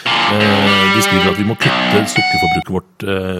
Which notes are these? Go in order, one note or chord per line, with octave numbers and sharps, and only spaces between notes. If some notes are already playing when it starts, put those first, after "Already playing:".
A#2 D3
C#2
G3
B1
F#5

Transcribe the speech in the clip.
de skriver at vi må kutte sukkerforbruket vårt